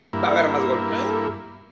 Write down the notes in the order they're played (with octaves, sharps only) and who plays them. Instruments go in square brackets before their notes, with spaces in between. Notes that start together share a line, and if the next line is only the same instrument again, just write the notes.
[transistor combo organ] G2 A#3 E4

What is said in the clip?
va a haber más golpes. Eh,